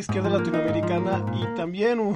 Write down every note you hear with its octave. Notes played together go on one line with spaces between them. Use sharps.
G#2
F3
A#3
D#4
G#2
F3
A#3
G#2
A#2
A#3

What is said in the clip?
izquierda latinoamericana y también